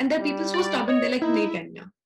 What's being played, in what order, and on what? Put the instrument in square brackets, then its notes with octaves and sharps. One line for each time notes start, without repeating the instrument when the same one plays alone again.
[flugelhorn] G3
[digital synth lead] D5
[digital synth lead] C#5 [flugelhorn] D#5
[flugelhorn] D#4 [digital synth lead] E4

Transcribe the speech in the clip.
And there are people so stubborn, they're like, nahi pehna.